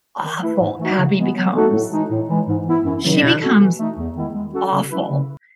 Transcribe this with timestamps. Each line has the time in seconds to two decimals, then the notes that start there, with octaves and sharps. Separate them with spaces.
0.23 D#3
0.42 A3 E4 B4
0.60 G#2
0.79 E3 A3 D#4 F#4
0.98 C#3
1.17 E3 G#3 B3
1.36 F#3
1.55 A3 D#4 F#4 A4
1.72 A2
1.92 E3 G#3 D#4
2.11 A2
2.29 E3 G#3
2.48 G#2
2.67 E3 B3 E4
2.85 F#2
3.04 C#3 F#3
3.23 B2
3.41 G#3 B3 F#4 A4
3.60 E3
3.79 A3 D#4
3.98 E2
4.16 D#3 G#3 B3 E4
4.35 G#3
4.54 C#4 F#4 A4
4.72 C#3
4.91 F#3 C#4 E4 B4
5.09 C#3